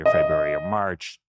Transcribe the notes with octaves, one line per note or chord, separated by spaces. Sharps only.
D#5